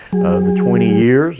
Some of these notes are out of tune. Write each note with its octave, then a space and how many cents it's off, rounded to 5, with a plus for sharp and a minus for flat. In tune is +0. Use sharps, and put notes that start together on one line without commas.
F#3 +0 G#4 -40